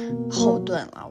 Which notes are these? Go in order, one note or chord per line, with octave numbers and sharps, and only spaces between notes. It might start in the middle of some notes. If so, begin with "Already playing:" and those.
Already playing: A#3
B2
F#3 A#3